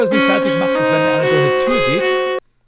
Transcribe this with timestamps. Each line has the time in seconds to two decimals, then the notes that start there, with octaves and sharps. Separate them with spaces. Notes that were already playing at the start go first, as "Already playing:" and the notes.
Already playing: C5
0.11 C#4
0.43 C#4
0.75 D#4
1.21 F#4
1.68 G#4
2.00 F#4